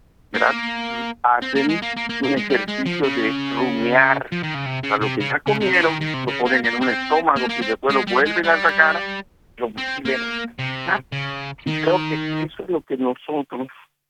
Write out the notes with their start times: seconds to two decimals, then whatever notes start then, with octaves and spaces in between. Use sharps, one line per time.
0.35 A#3
1.42 C4
1.56 A#3
1.69 G#3
1.82 A#3
1.97 A#3
2.09 A#3
2.23 A#3
2.37 G#3
2.50 G3
2.68 G#3
2.86 F3
3.04 C#3
4.32 F3
4.43 D#3
4.55 C#3
4.66 C3
4.83 C#3
5.01 C3
5.20 C#3
5.47 C#3
5.61 C3
5.73 C#3
5.81 F3
5.88 D#3
6.01 D#3
6.14 C3
6.27 C#3
6.45 A#3
6.64 A#3
6.81 C4
7.36 A#3
7.49 A#3
7.62 C4
7.90 G#3
8.07 G3
8.26 G#3
8.44 G3
9.78 C4
10.05 A#3
10.59 C3
11.12 C#3
11.67 D#3